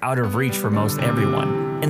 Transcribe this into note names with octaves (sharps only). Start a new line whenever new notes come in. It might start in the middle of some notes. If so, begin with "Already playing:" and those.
B3
G3
D3
D3
C3
C3
C3
E3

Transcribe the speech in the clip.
out of reach for most everyone. In